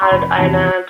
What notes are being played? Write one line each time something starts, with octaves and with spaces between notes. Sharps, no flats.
C6
F1 B5
E2 C3 A5